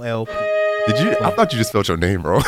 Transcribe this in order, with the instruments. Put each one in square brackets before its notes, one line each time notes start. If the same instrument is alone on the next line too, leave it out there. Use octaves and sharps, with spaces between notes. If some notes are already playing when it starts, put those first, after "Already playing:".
[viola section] G#4 D#5